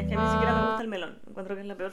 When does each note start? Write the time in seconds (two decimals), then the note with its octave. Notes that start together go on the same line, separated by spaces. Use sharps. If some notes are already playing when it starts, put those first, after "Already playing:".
Already playing: E2 E3 G3
0.15 A3